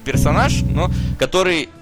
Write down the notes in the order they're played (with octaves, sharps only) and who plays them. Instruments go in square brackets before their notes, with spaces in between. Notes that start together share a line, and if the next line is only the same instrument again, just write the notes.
[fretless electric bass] B1 E2 C#3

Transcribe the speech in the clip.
персонаж, но который